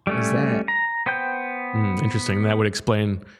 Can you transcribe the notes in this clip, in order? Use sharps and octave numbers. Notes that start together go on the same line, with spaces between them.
G3 A3 C#4
A#5
B3 C5 G5 G6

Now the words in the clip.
Is that Mm, interesting. That would explain